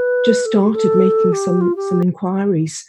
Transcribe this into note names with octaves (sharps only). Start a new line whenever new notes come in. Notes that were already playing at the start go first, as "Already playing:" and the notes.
Already playing: B4
A4
G4
A4
G4
F4
G4